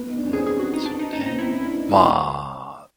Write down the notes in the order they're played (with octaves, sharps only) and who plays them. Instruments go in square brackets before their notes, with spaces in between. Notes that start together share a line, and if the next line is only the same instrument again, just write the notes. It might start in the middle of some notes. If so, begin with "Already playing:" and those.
Already playing: [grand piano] B3
D#4
D4
C#4
[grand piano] C4 [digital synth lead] G#4
[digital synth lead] G#4
F#4
D#4
D4
D#4
[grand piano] C#4 [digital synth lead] D#4
[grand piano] C4
[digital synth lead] D#4
[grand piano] B3
[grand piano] C4 [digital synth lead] E4
[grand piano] C#4
D4
D#4
F4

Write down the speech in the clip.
うん。そうね。まあ、